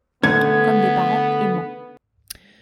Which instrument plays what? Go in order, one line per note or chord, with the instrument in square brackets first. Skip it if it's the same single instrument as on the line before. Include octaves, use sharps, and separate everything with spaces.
[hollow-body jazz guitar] D3 A3 [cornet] B3 [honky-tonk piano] G#6